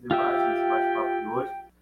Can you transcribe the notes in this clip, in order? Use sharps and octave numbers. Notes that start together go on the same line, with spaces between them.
F4 G4 E5 G5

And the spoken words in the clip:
debate, nesse bate-papo de hoje,